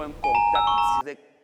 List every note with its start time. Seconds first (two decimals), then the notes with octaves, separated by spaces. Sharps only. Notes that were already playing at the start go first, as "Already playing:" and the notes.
0.24 G#5
0.35 A#5
0.55 E6
0.67 C#6
0.78 A#5